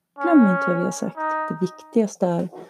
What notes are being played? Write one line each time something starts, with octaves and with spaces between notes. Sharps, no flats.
C#4
D#4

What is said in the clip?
Glöm inte vad vi har sagt. Det viktigaste är